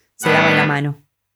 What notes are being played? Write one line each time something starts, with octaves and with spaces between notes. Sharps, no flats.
A2 G3 B3 D4 F#5